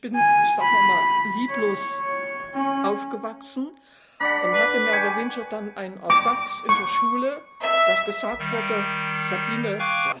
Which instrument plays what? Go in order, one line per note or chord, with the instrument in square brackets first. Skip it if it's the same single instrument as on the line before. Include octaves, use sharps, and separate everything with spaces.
[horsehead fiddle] G#5
B5
C#5
C#5
C#4
[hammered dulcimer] D4 D5 F#5 [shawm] B5
[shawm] B4
[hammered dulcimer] G5 G#5 C#6
[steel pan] D6
C#6
[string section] E5
[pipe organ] D#3 G3
F5 G5 G#5 C#6 D6 F#6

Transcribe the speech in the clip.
bin, ich sag noch mal, lieblos aufgewachsen und hatte mehr oder weniger dann einen Ersatz in der Schule, dass gesagt wurde, Sabine, ja,